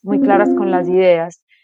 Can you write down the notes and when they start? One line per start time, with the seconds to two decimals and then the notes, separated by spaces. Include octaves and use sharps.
0.11 C#4
0.22 C4
0.33 F4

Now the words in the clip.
muy claras con las ideas.